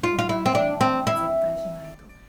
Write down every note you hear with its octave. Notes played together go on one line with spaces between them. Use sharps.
F4
F4
E4
C4
D4
C4
E4